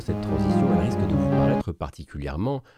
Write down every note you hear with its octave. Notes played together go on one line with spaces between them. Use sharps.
G#2
G3
F3
G#3
G2
C#3
G#3 G4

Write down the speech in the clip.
cette transition elle risque de vous paraître particulièrement